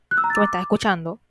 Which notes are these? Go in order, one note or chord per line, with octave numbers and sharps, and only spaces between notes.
F#6
E6
A#5
A6
D6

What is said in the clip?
que me estás escuchando,